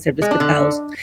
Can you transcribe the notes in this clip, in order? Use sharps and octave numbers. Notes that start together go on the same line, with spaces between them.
G#3
D4
D3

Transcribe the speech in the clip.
ser respetados,